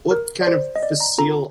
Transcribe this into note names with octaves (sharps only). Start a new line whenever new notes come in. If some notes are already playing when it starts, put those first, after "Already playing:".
A#4
D5
C5
D#5
D5
A#5
C4 F4 A4 A#5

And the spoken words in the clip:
what kind of facile?